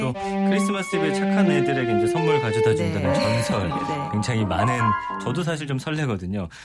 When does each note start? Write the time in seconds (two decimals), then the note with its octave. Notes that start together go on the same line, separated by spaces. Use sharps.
0.14 G3
0.56 C#6
0.92 G3
1.44 F4
2.15 A4
3.05 C#4 C5 D5 A#5
3.69 F#1 F#2 G#5 D6
4.38 G1 D#4
4.59 F5 C6 C#6
4.78 B5 C6 F6 G#6
5.10 G2